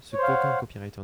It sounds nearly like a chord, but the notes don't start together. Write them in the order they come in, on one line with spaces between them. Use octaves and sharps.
C#5 C5 F5 F#5